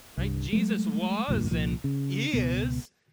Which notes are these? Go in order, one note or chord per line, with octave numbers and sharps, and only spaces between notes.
C2 G2
F#3 G#3 A3
F1 D2 G2 A#2
C2 A#2 F3
C#3
C#2 B2 B3